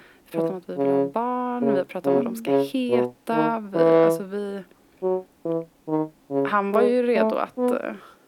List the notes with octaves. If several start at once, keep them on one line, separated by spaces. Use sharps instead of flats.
E3
C#3
C#3
C#3
C#3
B2
D#3
E3
F#3
E3
D#3
C#3
G#3
A3
B3